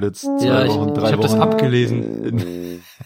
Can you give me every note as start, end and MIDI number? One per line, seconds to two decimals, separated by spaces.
0.25 0.59 61
0.61 1.14 50
1.29 1.65 57
1.81 2.27 33
2.31 2.75 41